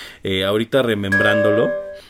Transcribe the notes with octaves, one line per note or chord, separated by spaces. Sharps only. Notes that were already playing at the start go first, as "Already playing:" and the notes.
G3 B3 C4 G#6